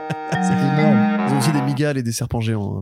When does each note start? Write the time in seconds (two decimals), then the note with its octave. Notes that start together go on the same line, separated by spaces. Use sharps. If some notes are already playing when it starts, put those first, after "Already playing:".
Already playing: D#3
0.35 F#3
0.79 G#3
1.18 F#2
1.30 G#2
1.42 A#2
1.53 B2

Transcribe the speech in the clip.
c'est énorme. Ils ont aussi des migales et des serpents géants.